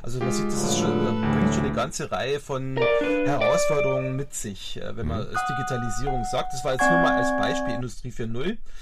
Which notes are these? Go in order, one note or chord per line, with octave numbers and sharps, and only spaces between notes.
G#3 F4 G4
A2 D3 F3 F#3 A4 B4
D2 E3 F#3 G4
A#4 D5
D4 B4
D5
F#5 D#6 F#6
F#5
C4 D5 F#5 G#5 C#6 G#6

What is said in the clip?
Also man sieht, das ist schon, äh, bringt schon eine ganze Reihe von Herausforderungen mit sich, äh, wenn mhm. man es Digitalisierung sagt. Das war jetzt nur mal als Beispiel Industrie 4.0.